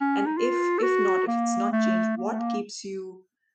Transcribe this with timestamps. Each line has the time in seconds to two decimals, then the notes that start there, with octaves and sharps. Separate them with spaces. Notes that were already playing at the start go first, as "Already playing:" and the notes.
Already playing: C#4
0.26 D#4
0.37 F4
0.79 A4
0.82 F#4
1.28 A#3
1.73 A3
2.17 A#3
2.31 A3
2.40 A#3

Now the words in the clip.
and if if not if it's not changed what keeps you